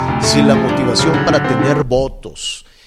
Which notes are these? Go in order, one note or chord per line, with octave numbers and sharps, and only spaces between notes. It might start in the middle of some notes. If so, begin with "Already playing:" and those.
Already playing: F2 C3
D2
D2 A3
C3
F3 G#3
G3 D4
D4
C#3
D3 F#3
D3
C4
D3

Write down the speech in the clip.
si la motivación para tener votos